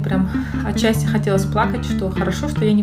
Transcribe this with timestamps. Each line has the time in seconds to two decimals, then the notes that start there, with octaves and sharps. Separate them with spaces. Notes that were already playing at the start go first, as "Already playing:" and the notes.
Already playing: D3
0.13 D2 C4
0.34 C4
0.54 D2 C4
0.76 A3
0.82 A#3
0.95 D3
1.08 A3
1.35 D2 G3
1.63 G3
1.76 D2
1.90 A3
2.16 D2 F3
2.57 D#3